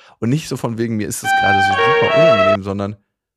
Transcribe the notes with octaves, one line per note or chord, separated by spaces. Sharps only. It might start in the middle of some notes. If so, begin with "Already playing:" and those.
G5
A#4 C#5
E5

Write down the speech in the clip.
Und nicht so von wegen, mir ist es gerade so super unangenehm, sondern